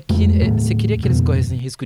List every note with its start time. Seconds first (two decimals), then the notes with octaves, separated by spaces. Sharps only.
0.09 F2 F3 G#3 A3
0.41 D#2 A2 A3
1.03 D#1 G#1 F2 B2